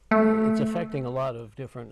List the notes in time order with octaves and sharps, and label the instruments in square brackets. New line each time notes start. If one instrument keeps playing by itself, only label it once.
[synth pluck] A3